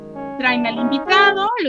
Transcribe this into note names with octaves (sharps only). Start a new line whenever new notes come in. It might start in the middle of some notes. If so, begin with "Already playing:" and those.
Already playing: F#2 D#3 G#3
C#4
C3 E3 G3 B3 D4
C#4 D#4
A2 F3 A3 C#4 F#4 G#4